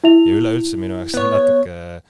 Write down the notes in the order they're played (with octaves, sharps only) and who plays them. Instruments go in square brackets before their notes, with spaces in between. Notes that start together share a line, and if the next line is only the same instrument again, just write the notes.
[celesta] E4 E5 F7
[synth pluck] B3 C#5